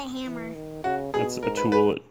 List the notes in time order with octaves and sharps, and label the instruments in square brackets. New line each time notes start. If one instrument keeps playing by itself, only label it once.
[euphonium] E3
D#3
[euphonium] C#3 [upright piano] F#4
[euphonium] B2 [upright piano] G#4
[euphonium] G#2 [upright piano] A#4
[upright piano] B4
B4